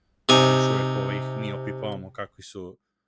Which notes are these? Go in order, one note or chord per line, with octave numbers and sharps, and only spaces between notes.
C3 D#4 G#5